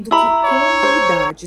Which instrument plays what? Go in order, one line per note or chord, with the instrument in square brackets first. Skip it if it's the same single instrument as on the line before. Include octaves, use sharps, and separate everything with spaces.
[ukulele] E4 B5 [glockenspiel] A#5 E6
[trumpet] C#5
[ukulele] C5